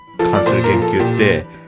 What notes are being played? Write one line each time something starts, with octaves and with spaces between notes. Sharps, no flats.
F3 A4
D5
A#2 C5
A#4
F3
A4
A#2 G4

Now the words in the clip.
関する言及って